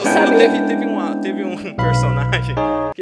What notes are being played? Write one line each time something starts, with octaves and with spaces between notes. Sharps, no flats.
G#3 B3 C#4 D4 E4 G5
B1 F5 B5
D#4 G#4 C#5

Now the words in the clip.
né? Sabe teve, teve, um, teve um personagem que